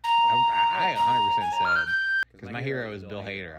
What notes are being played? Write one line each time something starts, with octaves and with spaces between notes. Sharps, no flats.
A#5
A#5
G#5
A#5
F6
G6
G6